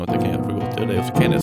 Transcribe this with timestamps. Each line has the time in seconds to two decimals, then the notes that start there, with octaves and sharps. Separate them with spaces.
0.07 G#2 B2 F3 A#3 D#4
0.60 B2
0.79 A#2
0.96 B2
1.15 D#2 C#3 E3 F3 A3